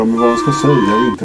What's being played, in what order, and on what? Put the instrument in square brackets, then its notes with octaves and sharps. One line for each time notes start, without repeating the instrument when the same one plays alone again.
[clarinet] F4 [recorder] D6
[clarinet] D#4
[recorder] D6
[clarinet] F4
[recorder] B5
C6
[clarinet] D#4